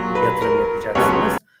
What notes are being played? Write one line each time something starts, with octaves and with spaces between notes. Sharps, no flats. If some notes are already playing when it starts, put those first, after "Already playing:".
Already playing: A#2 F#3
B4
A#4
C#2 B2 F#3 C#5